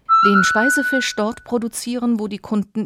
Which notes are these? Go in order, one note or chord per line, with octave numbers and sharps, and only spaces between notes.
E6
F6
F#6